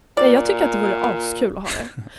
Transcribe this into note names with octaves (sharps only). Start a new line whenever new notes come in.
A#2 D5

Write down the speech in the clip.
Nej, jag tycker att det vore askul att ha det.